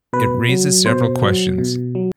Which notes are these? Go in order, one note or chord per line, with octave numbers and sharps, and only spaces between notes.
B2 B4
F#3
B2 C5
F#3
B2
F#3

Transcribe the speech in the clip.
it raises several questions.